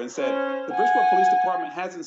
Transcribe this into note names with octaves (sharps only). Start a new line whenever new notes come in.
C#4 C5
F#5 G#5